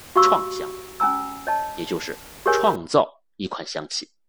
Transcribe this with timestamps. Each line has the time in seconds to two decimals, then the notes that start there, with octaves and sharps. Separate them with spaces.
0.16 F#4 G4 F5 B5 C#6 E6
1.00 C#4 G#5 A#5 E6
1.47 C#5 D#5 A5
2.46 G4 G#4 A#4 C#5 G#5